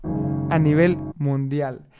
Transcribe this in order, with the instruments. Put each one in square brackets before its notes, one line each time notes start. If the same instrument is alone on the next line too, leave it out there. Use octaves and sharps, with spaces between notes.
[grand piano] G#1 F#2 C#3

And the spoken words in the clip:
a nivel mundial.